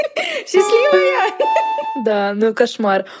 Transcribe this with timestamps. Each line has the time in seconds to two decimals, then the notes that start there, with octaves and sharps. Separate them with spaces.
0.56 G#4 D6
0.92 F#4
1.42 A5